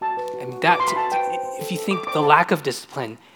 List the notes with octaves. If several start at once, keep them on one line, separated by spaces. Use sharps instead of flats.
F#4 A5
B4
F#4
F#4
B4
D6
F#4 C6
B5
F#4 A5
B4 G5
C5
C5
A4
A4
A4 D6
C5 D6
A4 A5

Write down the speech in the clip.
I mean, that, if you think the lack of discipline